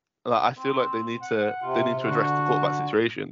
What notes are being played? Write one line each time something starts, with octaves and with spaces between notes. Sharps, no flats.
C4
F#5
C3 F4
D3 F#4